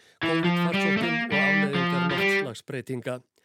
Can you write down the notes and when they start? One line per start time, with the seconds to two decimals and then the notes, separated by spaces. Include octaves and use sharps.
0.23 E3
0.45 F3
0.74 G3
0.97 A3
1.03 A#3
1.32 G3
1.74 F3
2.11 F3
2.17 G3